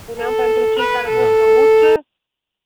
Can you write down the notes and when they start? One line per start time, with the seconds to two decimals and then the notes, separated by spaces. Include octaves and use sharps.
0.19 A4
0.79 B4
1.08 A4